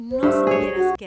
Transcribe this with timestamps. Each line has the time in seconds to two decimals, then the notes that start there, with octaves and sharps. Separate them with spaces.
0.11 C5
0.23 G2 A3
0.47 G#4 C#5
0.75 F#4